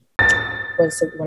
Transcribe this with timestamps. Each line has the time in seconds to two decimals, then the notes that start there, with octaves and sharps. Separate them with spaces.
0.19 A6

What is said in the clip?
what's the,